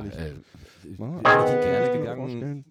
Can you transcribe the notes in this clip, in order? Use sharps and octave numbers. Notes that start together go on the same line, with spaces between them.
D#3 B3 C4 G#4